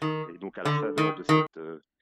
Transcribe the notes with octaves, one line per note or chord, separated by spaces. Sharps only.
D#3
D3
D#3
D#3